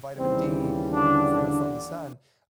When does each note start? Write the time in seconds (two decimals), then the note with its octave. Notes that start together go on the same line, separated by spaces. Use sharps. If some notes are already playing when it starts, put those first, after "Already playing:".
0.16 D#2 C#3 E3 G3 C4
0.92 D3 D4
1.30 D3 D4